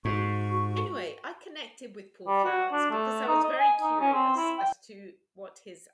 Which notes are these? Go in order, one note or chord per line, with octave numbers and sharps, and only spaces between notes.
G#2 F#4 C#6
G3
F#4
D4
A3
D#4
D#5
G#5
D#4
C#4
C4
E4
G5